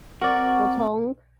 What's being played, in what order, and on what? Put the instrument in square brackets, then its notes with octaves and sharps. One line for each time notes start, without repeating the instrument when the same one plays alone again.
[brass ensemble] C4 [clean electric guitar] F#4 [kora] A#4 D5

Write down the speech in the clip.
我从